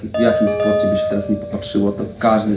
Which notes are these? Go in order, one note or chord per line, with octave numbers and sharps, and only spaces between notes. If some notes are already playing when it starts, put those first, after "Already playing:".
D#5
G#4
D#5
D5